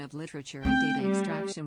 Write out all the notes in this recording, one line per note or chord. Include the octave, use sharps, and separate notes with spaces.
A3 C4 G5
G3